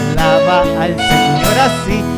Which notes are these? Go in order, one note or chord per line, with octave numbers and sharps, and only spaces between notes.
C#5
F#5
E5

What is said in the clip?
alaba al Señor así,